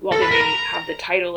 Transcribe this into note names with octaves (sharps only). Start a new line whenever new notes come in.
A4
B4
A#4
A#5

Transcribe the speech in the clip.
while they may have the title